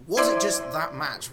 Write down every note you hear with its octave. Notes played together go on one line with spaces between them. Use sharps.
E4 C5 D5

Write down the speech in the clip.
Was it just that match?